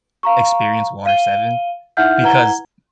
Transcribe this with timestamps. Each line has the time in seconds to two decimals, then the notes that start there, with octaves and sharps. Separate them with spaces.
0.23 F5 A#5 C#6
1.06 F5 D#7 G7
1.97 D#4 E4 E5 F#5 F6 G6
2.23 E4 B4 F#5 A#5 G#6 G7